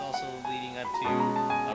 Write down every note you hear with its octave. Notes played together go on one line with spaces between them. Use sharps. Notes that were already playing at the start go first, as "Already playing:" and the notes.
Already playing: G5
F#5
G#5
B5
A#5
B2 G#3 C#4 A5
A#5
A5
G#5